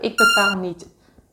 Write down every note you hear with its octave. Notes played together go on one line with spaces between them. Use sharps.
F6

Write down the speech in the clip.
Ik bepaal niet